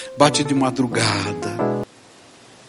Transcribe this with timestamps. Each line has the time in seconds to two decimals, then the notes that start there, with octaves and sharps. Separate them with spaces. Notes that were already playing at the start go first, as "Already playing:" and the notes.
Already playing: C5
0.22 C2 B2 B3 D4 B4
0.34 A4
0.46 A4
0.57 F4
0.91 G#2 E3 B3 D4
1.26 G#4
1.42 F4
1.59 B2 G#3 B3 D4 E4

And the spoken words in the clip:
bate de madrugada.